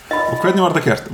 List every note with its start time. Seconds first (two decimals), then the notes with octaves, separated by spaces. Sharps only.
0.11 D#5 B5